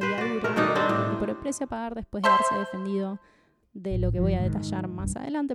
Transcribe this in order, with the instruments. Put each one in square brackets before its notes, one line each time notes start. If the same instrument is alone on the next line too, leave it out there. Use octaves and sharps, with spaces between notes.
[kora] B4 C5
F#4 D5
A3 A#4
B2 D#3 D4 D#4
G3 C4 D4
A2
[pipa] C5 E5 A5 C6
[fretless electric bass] A1
F#1 F3
G#2 D#3
B1 G2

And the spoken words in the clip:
vida dura y por el precio a pagar después de haberse defendido de lo que voy a detallar más adelante,